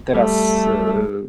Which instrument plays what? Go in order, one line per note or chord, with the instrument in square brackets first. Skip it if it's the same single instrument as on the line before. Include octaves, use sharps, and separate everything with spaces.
[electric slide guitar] G3 [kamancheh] A3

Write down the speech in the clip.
teraz e,